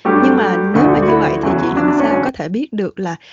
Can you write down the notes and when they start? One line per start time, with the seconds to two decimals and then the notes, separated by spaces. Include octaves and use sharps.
0.05 G2 F#3 A3 G4
0.74 D2 D3 A3
1.02 F#4
1.08 E4
1.43 E2 C#3 F#3
1.77 D4
1.88 D4
2.00 C#4
2.11 C#3 F#3 C#4